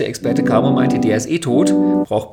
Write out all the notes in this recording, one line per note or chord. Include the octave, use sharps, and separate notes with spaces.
F#2 C#3 E3 G3 B3
G2 F#3 B3 D4